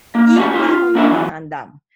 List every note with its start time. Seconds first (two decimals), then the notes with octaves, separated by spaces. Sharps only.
0.15 A#3
0.36 G3 A3 C#4 D#4 F#4 G4
0.54 D#4 F4 G4
0.68 F4
0.95 A#3 C#4 D4 E4 A#4 E5
1.11 E2 E3 F#3